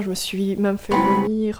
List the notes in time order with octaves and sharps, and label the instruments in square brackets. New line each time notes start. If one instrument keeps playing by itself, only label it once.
[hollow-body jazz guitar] C#3 B3 [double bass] G#3 C4 [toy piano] E4 G5 C6 [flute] B5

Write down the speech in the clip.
je me suis même fait vomir.